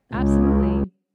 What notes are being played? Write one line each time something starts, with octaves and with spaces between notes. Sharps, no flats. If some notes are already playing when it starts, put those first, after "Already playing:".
C#2